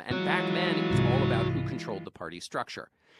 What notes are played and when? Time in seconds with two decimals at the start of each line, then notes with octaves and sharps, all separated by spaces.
0.11 E3 G#3 F4 F#4 C#5
0.90 C2 G#2 C3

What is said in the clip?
And back then, it was all about who controlled the party structure.